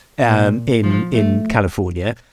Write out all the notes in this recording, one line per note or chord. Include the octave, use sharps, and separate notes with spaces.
A#2
F3
A3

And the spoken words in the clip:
um, in in California.